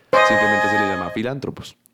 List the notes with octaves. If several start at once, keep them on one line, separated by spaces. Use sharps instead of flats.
C5 D#5 G#5 D#6